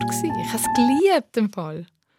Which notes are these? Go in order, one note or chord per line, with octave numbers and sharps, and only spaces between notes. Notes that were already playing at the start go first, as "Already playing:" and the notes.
Already playing: A#2 G3 G#5
A5
A5
G#5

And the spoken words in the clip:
gewesen. Ich habe es geliebt im Fall.